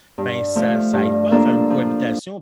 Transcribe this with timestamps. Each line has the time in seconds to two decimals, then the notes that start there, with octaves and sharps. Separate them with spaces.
0.18 G2
0.56 F3 A3
0.93 G2
1.31 F3 A#3 D4 A4
1.70 F3